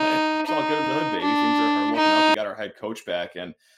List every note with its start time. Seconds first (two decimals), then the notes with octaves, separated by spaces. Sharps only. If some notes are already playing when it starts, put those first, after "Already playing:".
Already playing: D#4
0.47 D#4
1.21 D4
1.96 D#4